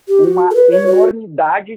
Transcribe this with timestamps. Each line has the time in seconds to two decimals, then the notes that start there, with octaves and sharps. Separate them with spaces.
0.08 G4
0.24 F#4
0.51 A4
0.55 B4
0.71 C#5
0.86 F#4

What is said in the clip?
uma enormidade